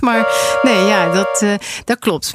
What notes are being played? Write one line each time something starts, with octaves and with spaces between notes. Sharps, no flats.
A#4 C#5 D5 F5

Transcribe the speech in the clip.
Maar nee, ja, dat, eh, dat klopt.